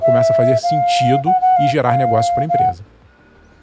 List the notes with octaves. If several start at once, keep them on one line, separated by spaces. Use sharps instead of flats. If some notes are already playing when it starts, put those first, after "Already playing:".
E5
F5
F#5
F#5
F5
F5
F5
F#5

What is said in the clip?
começa a fazer sentido e gerar negócio para a empresa.